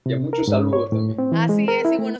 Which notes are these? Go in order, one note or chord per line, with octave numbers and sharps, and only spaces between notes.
C3
A#4
G#2
C#5
A2
C4
E3
G#3
A#4
E4
A3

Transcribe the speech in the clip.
ella. Muchos saludos también. Así es, y bueno,